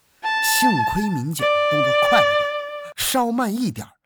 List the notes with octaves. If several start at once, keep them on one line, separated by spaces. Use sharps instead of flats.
A5
D5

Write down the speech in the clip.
幸亏民警们动作快了点稍慢一点